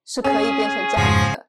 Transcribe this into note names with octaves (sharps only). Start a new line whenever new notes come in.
C#4 G#4
F2 G#2 C#3 F3 F#4 C6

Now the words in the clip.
是可以变成这样子的。